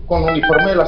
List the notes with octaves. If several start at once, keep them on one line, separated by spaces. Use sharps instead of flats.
E5
G5
F#5
G5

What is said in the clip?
con uniforme de la